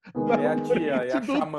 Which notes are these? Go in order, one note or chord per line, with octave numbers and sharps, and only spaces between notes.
D#3 G#3 B3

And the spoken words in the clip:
na é a tia, frente é a do xamã.